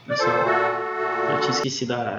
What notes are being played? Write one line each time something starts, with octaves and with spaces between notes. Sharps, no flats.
D5
A#2 A4 C5
A3 F#4 A4
A3
A#2
D3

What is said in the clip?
É só eu tinha esquecido a,